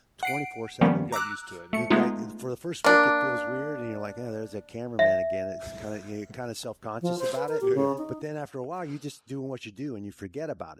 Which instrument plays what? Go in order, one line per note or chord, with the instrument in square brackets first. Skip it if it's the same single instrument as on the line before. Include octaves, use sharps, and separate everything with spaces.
[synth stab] F#5 C7 D7
D#3 F3 G3 A#3 B3 C#4
A#5 D6 E6 F#6
A3 C#7
G#3 A3 B3 D#4 F4
[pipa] A#3 D4
[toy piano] E5
[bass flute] F3
C5
B4
A#4
G4
C#3
D#4